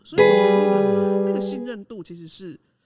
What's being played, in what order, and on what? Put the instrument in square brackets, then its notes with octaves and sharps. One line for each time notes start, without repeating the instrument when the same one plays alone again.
[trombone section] G3 [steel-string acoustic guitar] G#4 B4